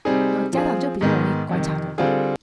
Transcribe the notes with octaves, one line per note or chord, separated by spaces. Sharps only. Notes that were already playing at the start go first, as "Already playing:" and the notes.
C3 G3 C4 D#4 G#4
F3 C4 F4 G#4
G#2 D#3 B3 D#4
F2 C3 D#3
D3 G3 C4 F4 G#4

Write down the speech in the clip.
呃，家长就比较容易观察得到。